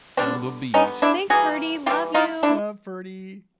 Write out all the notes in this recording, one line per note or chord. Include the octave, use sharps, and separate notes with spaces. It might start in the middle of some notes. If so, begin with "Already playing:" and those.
D3 G3 B3 C4 D4
D3 G3 B3 C#4 D#4
D4 E4
E3 G3 A#3 F#4 G#4
E3 G3 A#3 F4 G4
D#4 F4
D3 D4 E4